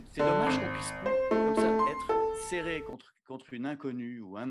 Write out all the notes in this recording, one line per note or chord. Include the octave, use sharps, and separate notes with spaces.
D3
G#1
C5
A3
A3
C6
A4